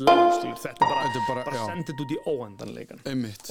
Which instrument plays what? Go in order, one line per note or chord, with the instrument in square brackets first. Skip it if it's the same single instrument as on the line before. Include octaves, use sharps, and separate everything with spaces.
[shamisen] F4
[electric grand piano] A#5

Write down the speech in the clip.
level skilur, þetta er bara, Þetta bara- bara já. send it út í óendanleikan Einmitt.